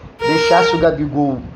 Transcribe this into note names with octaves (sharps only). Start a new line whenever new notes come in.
A#4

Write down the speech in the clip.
deixasse o Gabigol